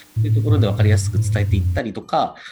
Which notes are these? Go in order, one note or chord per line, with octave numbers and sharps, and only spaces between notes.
A2
G2
A2
G2
A2
G2
F2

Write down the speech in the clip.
というところで分かりやすく伝えていったりとか、